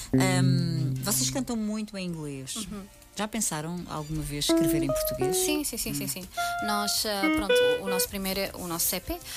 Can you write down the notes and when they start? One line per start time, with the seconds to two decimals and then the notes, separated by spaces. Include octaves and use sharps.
0.14 C3
4.49 E4
4.89 D#5
5.21 F#4
6.38 F5
7.23 D#4
7.50 B4
7.87 B4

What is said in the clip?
Ahm, vocês cantam muito em inglês. Uhum. Já pensaram alguma vez escrever em português? Sim, sim, sim, sim, sim. Nós, ah, pronto, o, nosso primeiro, o nosso CP